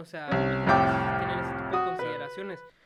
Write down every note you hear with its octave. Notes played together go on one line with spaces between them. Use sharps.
C2 C#4
C2 F2 A2 E5 G5 D6
F#4 D#6
B4